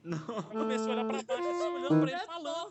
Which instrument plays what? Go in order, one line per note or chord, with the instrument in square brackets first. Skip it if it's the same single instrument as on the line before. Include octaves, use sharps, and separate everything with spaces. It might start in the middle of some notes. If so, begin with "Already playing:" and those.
[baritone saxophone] A3
F4
[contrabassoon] D#3 [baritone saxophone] E3